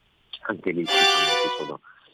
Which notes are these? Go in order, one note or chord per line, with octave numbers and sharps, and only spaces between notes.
F#4 G4 F5 D6 F#6 A6
B4